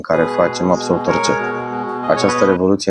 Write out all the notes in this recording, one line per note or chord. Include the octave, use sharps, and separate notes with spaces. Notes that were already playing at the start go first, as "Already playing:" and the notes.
B2 G#4 B4
G#3
B2
G#3
B2
G#3
G#3 A#4 C#5
G#3
B2
B2
G#3
B2
G#3 D#5
B2 C#5
B4 D#5
B2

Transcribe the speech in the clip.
care facem absolut orice. Această revoluție